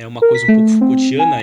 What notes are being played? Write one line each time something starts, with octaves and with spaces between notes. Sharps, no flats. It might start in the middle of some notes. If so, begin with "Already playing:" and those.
A#4
B6
A3
C4
G#5